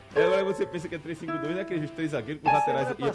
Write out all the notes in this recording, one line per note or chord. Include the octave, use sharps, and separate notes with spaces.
A4 C5 C#5
E4
D5 G#5 A5